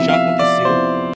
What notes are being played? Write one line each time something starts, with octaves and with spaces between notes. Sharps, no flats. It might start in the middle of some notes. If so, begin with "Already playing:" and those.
Already playing: F2 C3 F3 B3 E4 E5
F5
E5
D5
F2 C3 F3 B3 E4 C5